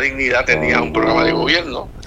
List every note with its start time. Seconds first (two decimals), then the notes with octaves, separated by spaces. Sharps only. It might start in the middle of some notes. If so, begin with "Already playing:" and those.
0.49 D#2
0.94 C#3 E3 E4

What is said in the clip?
Dignidad tenía un programa de gobierno,